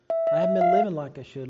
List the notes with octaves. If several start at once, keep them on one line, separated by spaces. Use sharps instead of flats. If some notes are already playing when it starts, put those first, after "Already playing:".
E5
E5
E5
F5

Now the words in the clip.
I haven't been living like I should.